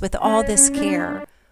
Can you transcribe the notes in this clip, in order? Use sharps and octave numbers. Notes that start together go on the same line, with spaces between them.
C#4
D4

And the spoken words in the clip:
with all this care.